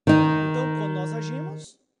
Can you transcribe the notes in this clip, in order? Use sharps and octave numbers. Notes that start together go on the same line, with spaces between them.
D#3 D#4